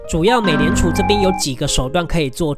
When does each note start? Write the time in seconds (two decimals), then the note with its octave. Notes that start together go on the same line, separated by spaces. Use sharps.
0.44 G3 B3 C6 G6
0.61 F#1
0.96 G5 G#5 D7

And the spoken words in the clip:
主要美联储这边有几个手段可以做。